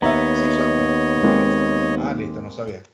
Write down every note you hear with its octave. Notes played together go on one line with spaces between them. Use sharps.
D#2 B3 C#5 D#5 E5 A#5
G#3 A#3 C4